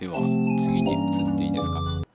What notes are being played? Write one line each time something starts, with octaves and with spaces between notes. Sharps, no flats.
C3 F3 A3 C4 A5
G#5
G2 E3 G3 A#3 C#4 A#5
F2 C#3 E3 D6